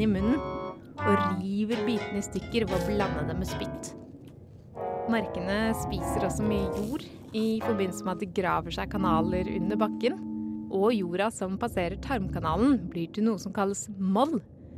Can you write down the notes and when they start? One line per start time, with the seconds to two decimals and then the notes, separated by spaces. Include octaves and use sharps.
0.19 F#3 G#3 C#6
0.98 G2 D4 E4
1.71 A2 F#3 G#3 F4
1.96 B4 D#5 F5 F#5
2.42 F5
2.67 D#3 F3 C#4
3.00 E3 F#3 B3 D#4 B4 D5
3.47 D3 D#4 E4
4.73 C3 D#3 F#3 G#3 A#3
5.10 A#1 A2
5.59 G#2 F3
5.96 E3 F3 C4 C#4 E4 F4
6.38 E2 C3 D4 D#4 A#4 C5
7.61 G2 E3 G#3 A3 D#4 C#5 D#6
8.94 A3 D#4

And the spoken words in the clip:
i munnen, og river bitene i stykker ved å blande dem med spytt. Markene spiser også mye jord i forbindelse med at de graver seg kanaler under bakken. Og jorda som passerer tarmkanalen, blir til noe som kalles moll.